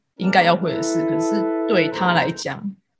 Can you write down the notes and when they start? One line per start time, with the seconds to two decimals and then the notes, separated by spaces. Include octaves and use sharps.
0.19 G#3 B3 C#4 D4 A#4
0.60 E4 A4 B4
1.92 A#1 D#2 G#2 C5 A#5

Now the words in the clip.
应该要会的事。可是对他来讲，